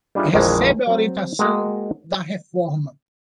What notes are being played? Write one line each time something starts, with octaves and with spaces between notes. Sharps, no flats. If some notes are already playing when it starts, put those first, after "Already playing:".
G3 D4 D#4 F4 G#4 E5
A#1 F2 D#3 E3 G#3
F#3 C4
G#3 A#3 F#4 D#5 G5